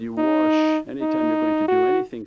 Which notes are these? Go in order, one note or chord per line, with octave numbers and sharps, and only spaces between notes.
D#4
D#4
F#4